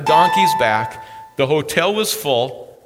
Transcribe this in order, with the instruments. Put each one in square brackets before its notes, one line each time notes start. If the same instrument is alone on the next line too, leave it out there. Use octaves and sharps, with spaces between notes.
[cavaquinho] A5 B5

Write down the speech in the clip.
donkey's back, the hotel was full,